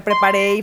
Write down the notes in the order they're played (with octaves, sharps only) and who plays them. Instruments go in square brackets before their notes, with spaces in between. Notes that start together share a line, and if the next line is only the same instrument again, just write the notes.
[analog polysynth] C6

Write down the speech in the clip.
preparé y